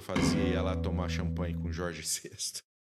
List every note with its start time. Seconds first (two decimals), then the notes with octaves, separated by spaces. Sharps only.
0.16 E2 C#4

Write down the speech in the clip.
fazia, ia lá tomar champanhe com Jorge VI,